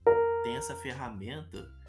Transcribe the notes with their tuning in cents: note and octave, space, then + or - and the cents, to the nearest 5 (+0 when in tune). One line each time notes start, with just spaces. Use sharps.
A#4 -10